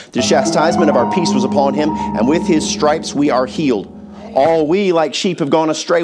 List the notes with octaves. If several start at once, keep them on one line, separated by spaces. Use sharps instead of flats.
G#1 E5
F5
E3
F#5
G#1
C6
A5
G#2 A#5
G3
G#2
D2 A5
A#5
A5
D#3
F#3
E2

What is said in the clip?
The chastisement of our peace was upon him, and with his stripes we are healed. All we, like sheep, have gone astray.